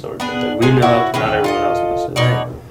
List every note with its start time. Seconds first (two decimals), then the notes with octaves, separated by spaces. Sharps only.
0.20 B3 D4 G#4
0.62 A#2 G#3 G#4 G#5
0.82 E4 F#4 C#5
1.14 D3 D#3 C#4 B4
1.44 F4 A4 D#5
2.16 B2 D#4 C#5 D5